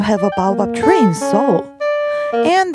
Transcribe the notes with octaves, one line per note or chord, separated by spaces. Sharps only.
D5
G5
A#3
A4
C#4
D5
A#3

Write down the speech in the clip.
have a baobab tree in Seoul. And